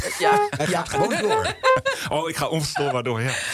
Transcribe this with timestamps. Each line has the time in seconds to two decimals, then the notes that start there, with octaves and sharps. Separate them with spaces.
0.23 G#4
0.94 G#4
1.29 A4
1.64 C5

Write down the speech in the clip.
ja. Hij gaat gewoon door. oh, ik ga onverstoorbaar door, ja.